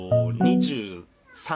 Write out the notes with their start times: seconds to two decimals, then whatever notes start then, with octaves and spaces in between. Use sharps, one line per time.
0.11 A#2 D#5
0.40 F#3 B3 F#5